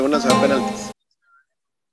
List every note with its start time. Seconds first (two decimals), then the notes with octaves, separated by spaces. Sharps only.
0.14 A#3
0.30 G#3 C4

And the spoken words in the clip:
una se va a penaltis.